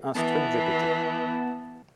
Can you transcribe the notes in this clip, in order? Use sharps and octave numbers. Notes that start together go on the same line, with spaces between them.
E3 B3 A5